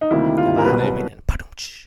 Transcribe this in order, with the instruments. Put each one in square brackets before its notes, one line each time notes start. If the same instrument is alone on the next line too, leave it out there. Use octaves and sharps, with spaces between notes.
[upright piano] D#4
D2 C3 D#3 G3 A#3 E4
F4
A#4
C2 B2 F#3 B4